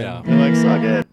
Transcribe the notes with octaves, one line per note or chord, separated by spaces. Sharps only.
E3 A#3